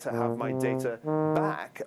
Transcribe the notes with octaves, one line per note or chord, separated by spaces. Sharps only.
A#2
C3
D#3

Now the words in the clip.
to have my data back